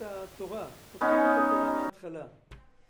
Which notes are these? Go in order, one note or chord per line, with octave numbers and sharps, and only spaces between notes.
B3 C#4 D#4